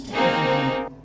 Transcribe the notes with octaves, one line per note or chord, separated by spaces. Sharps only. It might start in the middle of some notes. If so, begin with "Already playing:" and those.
A#3 C4 D#4 G#4